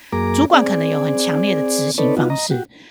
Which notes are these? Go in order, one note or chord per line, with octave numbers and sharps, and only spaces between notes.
F#2 A#3 G#4 A#5 D6
C4 G#4 D5
C4 D#4 A4 B4 C#5 D5
B3 D#4 F4 F#4
D#5 A#5
F#4 G4